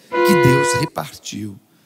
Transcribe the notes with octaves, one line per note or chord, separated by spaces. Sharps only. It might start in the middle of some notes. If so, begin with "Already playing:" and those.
F4 B4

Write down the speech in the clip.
que Deus repartiu